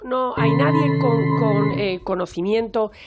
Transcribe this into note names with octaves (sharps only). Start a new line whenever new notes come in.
C3 D#3 C#4 A4 B5 C6